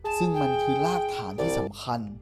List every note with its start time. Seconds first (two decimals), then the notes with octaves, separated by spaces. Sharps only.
0.05 G#4 A5
0.34 G5
1.38 C2 D5